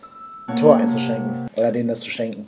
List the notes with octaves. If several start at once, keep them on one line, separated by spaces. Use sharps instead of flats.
E6
A#3 C#5 F#5 A5
C3